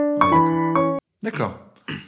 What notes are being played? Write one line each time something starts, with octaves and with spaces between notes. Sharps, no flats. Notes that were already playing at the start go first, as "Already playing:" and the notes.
Already playing: D4
C#6
E3 B5
C#4 C#6